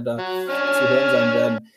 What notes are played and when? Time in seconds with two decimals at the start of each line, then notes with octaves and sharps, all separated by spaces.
0.18 F#3
0.48 C#4 D4 F6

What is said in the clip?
da zu hören sein werden.